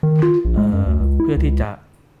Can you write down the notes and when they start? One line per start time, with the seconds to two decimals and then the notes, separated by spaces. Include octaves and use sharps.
0.03 D#3
0.23 F4
0.45 A#1
0.57 G#3
0.73 F#2
0.86 D2
1.00 C#2
1.20 E4
1.37 C#2